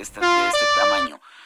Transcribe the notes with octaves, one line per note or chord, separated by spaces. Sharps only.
F4
D5